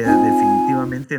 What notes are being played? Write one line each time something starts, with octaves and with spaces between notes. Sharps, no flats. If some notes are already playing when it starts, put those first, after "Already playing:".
C4 D#4 F4 G#5